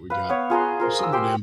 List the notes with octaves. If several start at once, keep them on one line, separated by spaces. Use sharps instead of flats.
B4 F5
B3 C#5
F4 G#4 A#5 C6
F4 A#4 C5
D#6 E6
G4 G5 C6